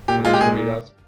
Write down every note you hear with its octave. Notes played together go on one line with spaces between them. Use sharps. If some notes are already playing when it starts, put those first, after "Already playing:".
A#2 G4
G#3 F4
G4
A#2 G#4
A#2